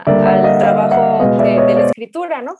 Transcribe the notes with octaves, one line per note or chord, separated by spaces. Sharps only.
D3 G3 A#3 D5 E5
E5 F#5
D#5 F5
F#5
D#5 F5
E5 F#5
B2 G#3 B3 D#5 F5
D5 E5
C#5 D#5
C5 D5